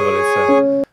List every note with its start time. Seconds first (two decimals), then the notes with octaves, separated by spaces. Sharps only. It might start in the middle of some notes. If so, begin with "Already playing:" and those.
Already playing: G#4 C#5 G#5
0.48 C#4